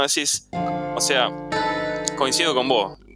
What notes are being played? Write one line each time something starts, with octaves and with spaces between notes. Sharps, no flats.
D3 F3 F5
D#4 A4 B4